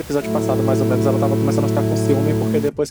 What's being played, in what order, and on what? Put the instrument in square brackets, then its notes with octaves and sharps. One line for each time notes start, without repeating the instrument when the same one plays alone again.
[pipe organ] A2 F#3 A3 E4